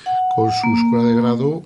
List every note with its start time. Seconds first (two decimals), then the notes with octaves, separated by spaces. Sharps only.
0.06 F#5
0.63 A#3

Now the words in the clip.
con su escuela de grado,